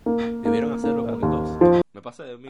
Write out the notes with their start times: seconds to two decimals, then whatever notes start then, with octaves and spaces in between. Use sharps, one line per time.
0.06 A#3
0.45 A#3
0.84 A#3
1.22 D#2
1.61 F3